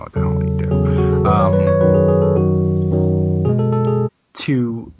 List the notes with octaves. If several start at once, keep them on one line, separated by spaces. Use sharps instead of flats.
E2 C#3 F#3 A4
E2 C#3 F#3 G#4
F#4
A4
F#2 D#3 F#3 B4
C#5
B4
C#5
F#2 D#3 F#3 B4
G#4
G#4
A4
F#2 D#3 F#3 F#4
F#2 D#3 F#3
B2 G#3 G#4
A4
A4
G#4